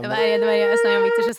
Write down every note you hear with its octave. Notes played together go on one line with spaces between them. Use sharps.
A#4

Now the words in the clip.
De várjál, de várjál, ez nagyon vicces, ezt